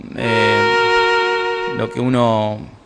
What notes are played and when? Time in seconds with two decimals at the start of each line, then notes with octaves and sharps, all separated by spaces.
0.20 F#4 A#4